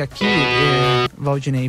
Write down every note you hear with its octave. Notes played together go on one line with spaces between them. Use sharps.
F#4 B4